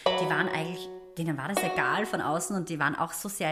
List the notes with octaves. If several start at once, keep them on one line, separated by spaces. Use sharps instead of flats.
F#3 B5
F#4